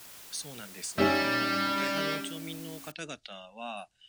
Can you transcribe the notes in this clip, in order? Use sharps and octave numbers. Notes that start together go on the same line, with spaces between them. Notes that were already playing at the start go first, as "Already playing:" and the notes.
G3 C#4 D#4 G4 E5